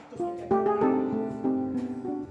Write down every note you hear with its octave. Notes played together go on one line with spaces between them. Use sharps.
F4
A3 G4
G#4
C4 D#4 G4 A4
A3
C4 D#4 G4
B3
D4 F#4